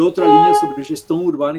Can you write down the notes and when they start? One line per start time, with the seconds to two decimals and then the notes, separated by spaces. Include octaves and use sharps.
0.20 G#4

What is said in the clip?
outra linha sobre gestão urbana